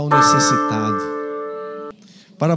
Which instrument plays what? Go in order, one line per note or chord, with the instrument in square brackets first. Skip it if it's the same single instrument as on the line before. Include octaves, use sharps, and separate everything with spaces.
[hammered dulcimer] D4 A4 C5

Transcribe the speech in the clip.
o necessitado, para